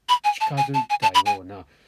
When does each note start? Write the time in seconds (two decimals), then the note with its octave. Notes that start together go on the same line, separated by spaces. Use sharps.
0.09 B5
0.24 G#5
0.41 A5
0.58 G#5
0.74 A5
0.90 G#5
1.02 A5
1.15 B5
1.26 G#5